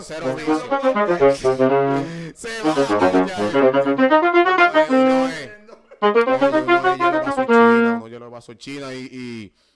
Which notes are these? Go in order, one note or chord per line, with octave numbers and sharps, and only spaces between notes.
C3
D#3
C#4
C4
G#3
F3
C#3
C3
C3
C#3
D#3
C#3
G#2
F#2
F#2
G#2
C#3
C3
C#3
C#3
C4
D#4
F4
F4
F#4
F4
D#4
C4
G#3
A#3
C4
C#4
D#4
F4
F#4
F4
D#4
C#4
C4
A#3